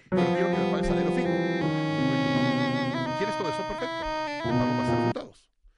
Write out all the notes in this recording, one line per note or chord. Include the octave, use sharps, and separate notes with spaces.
F#3
F3 B3
C4
G3 B3
C4
F3 B3
E3 C4
D#3 C#4
C3
C3
B2
E4
D#4
D#4
E4
D#4
D4
A#2 E4
B2 D#4
A#2